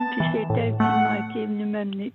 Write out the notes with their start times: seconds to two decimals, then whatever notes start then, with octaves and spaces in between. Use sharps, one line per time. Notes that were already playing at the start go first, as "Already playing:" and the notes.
Already playing: B3 A5
0.20 E3
0.50 A2
0.79 A3 F#5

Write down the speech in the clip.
Puis c'est elle qui, m'a, qui est venue m'amener.